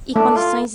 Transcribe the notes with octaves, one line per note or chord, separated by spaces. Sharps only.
A3 D4
F4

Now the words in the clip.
e condições